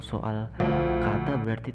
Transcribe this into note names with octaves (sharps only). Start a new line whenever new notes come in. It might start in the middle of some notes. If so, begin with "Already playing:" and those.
D2 F3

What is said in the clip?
soal kata berarti